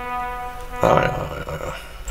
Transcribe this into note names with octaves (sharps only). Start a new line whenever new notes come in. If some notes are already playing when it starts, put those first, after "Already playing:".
Already playing: B3
B3